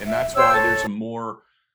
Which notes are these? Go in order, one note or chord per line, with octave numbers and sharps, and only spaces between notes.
E5
C5 C#5 G5 E6
A4 C#5